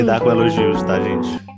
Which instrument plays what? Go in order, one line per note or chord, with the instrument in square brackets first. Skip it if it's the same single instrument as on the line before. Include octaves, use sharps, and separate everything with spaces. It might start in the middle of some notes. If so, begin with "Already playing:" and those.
[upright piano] E3 [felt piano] B4
[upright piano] E3
[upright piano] F#3 [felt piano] A4
[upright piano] F#3
B3
E2